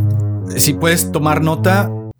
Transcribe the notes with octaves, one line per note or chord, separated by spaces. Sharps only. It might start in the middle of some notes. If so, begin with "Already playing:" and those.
Already playing: G#2
F#2
F#2
A2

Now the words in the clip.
Si puedes tomar nota,